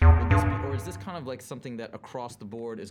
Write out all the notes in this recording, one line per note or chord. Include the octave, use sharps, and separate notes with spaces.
E2
G2